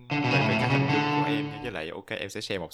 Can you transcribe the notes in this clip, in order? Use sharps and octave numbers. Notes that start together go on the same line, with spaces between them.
D3
B2
C#3
A2
A2
B2
C#3
D3